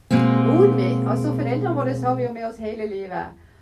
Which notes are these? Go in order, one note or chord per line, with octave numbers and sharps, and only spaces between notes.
B2 G#3 A#3 C4